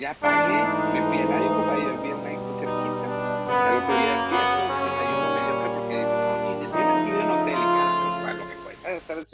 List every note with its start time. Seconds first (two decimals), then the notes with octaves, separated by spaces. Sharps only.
0.22 G#2 E3 A3 D4
0.62 D#4
1.84 B2 G3
2.65 D#4
3.06 D4
3.47 F#2 C#3 F#3 B3
3.87 A#3
4.28 B3
4.69 C#4
5.09 A#2 G3
5.90 D4
6.71 C#3 F3 A3 D#4
7.12 D#4
7.53 F4